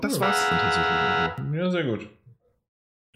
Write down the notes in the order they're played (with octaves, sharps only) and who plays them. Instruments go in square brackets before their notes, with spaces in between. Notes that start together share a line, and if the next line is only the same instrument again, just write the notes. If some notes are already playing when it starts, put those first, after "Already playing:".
[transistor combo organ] G#4 B4 F5 F#5 A#5 E6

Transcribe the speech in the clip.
das cool. war's dann tatsächlich, aber. Ja, sehr gut.